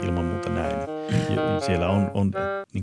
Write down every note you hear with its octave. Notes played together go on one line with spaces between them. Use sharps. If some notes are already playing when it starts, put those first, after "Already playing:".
Already playing: F3
C#3
D#3
D#3
D#3
C#3
C#3
G3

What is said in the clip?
ilman muuta näin. Siellä on, on niin